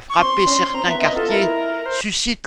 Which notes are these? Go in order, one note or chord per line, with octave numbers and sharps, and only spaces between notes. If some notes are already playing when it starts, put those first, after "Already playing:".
C#6
C4 C6
C#4
C4 A#5
B3 E5
B3 D#5
F4 A4
E4 A#4
C5